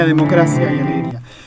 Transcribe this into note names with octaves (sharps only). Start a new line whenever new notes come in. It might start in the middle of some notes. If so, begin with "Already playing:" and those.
Already playing: D3
A2 E3 A3 E4
C3 F3 C4 G4
D3
D3
E3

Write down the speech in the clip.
de democracia y alegría.